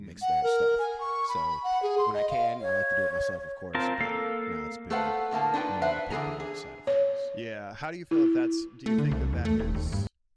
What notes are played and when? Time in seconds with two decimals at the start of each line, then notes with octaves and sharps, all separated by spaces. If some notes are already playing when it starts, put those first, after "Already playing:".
0.22 F#5
0.44 A#4
0.79 G#5
1.01 C#6
1.29 B5
1.64 F#5
1.83 G#4
1.98 C6
2.14 D#5
2.30 F5
2.61 C#5
3.75 C4 F4 A#4 A5
4.01 A#3 A4 F5
4.90 A3 A4 B4 C5 F5 F#5
5.31 A2 D3 A#3 A5
5.54 D4 D#4 F4 B4 G5
5.82 B4 C5 E5 F#5
6.10 D3 E3 E4 G#4 G#5 A#5
6.40 G#4
6.87 C#5
8.11 E4
8.86 A3
8.98 D3
9.11 C2
9.33 E2
9.45 A3
9.60 D#1
9.75 D#2
9.92 G2